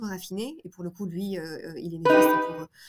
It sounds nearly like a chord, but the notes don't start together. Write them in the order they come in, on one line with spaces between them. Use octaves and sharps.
B4 D#4 G4